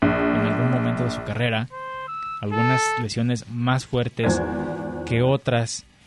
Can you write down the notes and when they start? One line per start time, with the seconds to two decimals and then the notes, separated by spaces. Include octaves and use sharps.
0.02 A#1
1.72 C5
2.08 E6
2.53 A4
4.24 G#1 E2 F3 C5 D5 G#6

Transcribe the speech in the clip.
en algún momento de su carrera. Algunas lesiones más fuertes que otras.